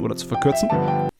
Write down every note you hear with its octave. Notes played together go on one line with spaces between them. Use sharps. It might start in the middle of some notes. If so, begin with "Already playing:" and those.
Already playing: C3 F3
G5
E5
G2 D3 F3 B3 A5
G5